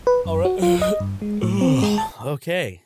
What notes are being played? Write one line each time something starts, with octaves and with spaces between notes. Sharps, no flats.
B4
F#2
F#4
F4
D#5
G2
G#3
A2
C4
G#3
A5